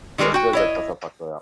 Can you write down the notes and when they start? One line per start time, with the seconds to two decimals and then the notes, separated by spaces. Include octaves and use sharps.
0.18 D#3 G3 G#3 D#4 A#4
0.34 F#4 G5
0.53 E4 C#5 D#5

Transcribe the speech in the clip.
sehr, sehr krasser Faktor, ja.